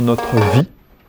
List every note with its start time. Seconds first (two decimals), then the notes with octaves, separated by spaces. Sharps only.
0.18 A#3
0.37 D4
0.41 C#3 C#4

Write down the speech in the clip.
notre vie,